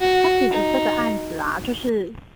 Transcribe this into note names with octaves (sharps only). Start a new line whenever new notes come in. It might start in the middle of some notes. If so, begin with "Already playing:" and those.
Already playing: F#4
D#4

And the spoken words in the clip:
他其实这个案子啊，就是